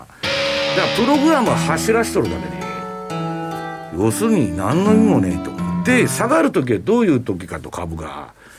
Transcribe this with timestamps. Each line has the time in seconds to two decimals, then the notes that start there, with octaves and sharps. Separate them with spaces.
0.24 D2 A#4 C5 C#5
1.14 F#3
1.46 E2
2.25 F#3
2.61 A4
3.10 E3
3.51 G4
4.10 D4
4.71 B2
4.85 F#2
5.31 E4
5.58 F2
5.88 C3